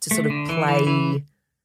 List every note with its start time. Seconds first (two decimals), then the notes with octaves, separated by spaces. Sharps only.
0.11 A3
0.30 D3
0.49 E3
0.68 E3
0.87 E3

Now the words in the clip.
to sort of play